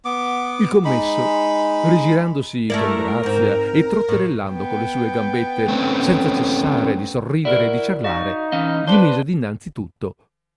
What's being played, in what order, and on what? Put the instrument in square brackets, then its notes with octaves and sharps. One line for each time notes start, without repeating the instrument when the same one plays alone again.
[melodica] B3 D6
G#3 D#4 B5
[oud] A3 E4 D5 [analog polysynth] A#4
[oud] G#2 C4
A2
[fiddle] B3 G5
[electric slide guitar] A3 C4 C#4
[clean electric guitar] E4 A#4 [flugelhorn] F#4 [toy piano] G4 D5
[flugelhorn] D#4 [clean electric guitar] F#4 [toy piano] D#5 F5 C#6
[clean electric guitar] E3 C#4 D#5 [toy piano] F5
[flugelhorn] D4 [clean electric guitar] B4 C5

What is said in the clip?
Il commesso rigirandosi con grazia e trotterellando con le sue gambette, senza cessare di sorridere e di ciarlare, gli mise dinanzi tutto